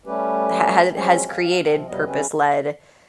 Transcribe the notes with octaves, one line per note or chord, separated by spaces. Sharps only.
G3 A3 C#4 G4 B4
F3 F#3 G#3 C4 C#4
F5
C3 F3 C4
F2 C3 F#3 G3 B3 D#5
C#3 C4 C#4 B4